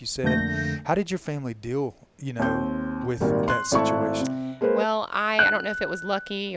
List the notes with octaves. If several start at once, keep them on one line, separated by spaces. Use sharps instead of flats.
F2 D3 A3 A#3 G6 A#6
D#2 C4 G6
G#1 A#2 D#3 G3 A#3
C6 F#6
G#1 A3 E4 A5 C#6
C3
G#3 A#3 G#4 B4 C5
F#6